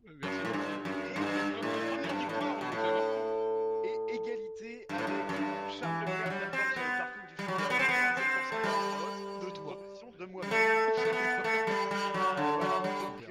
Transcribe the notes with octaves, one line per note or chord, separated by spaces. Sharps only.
F#2
A2
G2
F#2
G2
A2
F#2
G2
A2
G2
B2
A2
G2
A2
G2
F#2
G2
E3
F#3
F#3
G3
C4
B3
G3
F#3
G3
B3
C4
B3
C4
A3
G3
G3
A3
B3
A3
B3
A3
G3
G3
F#3
D3
F#3
G3